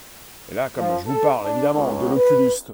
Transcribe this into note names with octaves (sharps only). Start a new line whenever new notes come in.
F3
A4
D4
C#2
B4